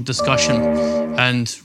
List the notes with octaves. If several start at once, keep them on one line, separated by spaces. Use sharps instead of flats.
D#2 D5